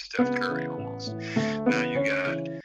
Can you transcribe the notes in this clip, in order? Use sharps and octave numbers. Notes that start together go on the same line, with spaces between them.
C#2 B3
C#3 E3
A1
A2 E3
D2 A3
C#3 E3 B3
D2 C#4
C#3 E3